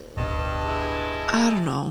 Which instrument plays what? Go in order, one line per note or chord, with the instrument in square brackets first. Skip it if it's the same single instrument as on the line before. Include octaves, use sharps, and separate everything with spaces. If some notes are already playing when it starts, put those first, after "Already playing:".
[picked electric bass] D1 G1 B2 [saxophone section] G2 [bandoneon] D#5 A5
[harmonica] G#3 E4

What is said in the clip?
I don't know.